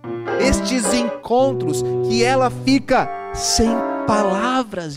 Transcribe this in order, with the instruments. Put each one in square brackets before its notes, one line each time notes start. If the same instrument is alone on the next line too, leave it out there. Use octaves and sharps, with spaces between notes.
[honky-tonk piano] A#2
F4 G4 G#4 A#4 C5
G3 G#3 E4
D4 G4 G#4 B4 C#5
[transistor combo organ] B2 [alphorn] F#4
[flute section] G4 A4 F5 [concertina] C#6
[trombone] C#4 [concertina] D#4 E4 C#5
[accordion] G3 B3 F4 [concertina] D#6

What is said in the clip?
Estes encontros que ela fica sem palavras